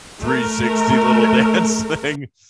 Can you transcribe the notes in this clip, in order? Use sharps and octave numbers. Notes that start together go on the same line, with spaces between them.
A3 A#4